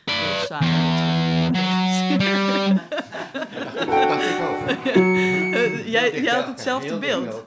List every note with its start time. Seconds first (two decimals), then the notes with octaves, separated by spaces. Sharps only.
0.08 B4 D5
0.62 E2
1.55 F#3
2.20 G3
3.88 D4 F#4 A4 G5
4.95 F#3 C#7